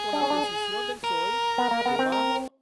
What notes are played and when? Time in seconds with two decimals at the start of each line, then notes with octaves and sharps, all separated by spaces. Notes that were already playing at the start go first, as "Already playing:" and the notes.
Already playing: G#4
0.13 D4
0.23 C#4
0.30 D4
1.04 A#4
1.58 B3
1.71 A#3
1.86 B3
1.99 C4
2.12 A#4